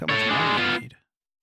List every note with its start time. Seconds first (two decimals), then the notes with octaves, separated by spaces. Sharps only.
0.10 A4 C#5
0.29 G#3 D4
0.58 B3 F4